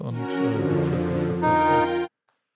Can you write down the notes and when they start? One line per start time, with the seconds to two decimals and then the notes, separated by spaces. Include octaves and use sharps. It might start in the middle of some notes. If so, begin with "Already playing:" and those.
0.11 C#4 F#4 A#4
0.49 F2 D3 F3
1.42 D#4 F4 A#4 G5